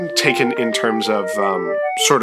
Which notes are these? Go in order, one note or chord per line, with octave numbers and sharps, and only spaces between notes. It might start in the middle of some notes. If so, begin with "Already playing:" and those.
Already playing: D5
F4
G5
A#4
D#5
G4
G5
A#4
D#5
G4
A4
D5
F#5
A4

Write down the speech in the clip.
taken in terms of um, sort